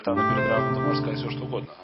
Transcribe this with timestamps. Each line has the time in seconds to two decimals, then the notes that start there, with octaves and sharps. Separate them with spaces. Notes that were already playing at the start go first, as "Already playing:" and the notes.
0.06 G2
0.16 A2 G4
0.29 C3
0.36 C5
0.43 C3
0.56 C3 G4
0.70 C3
0.77 G4
0.84 D3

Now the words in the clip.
Тана перед Равом, ты можешь сказать все, что угодно.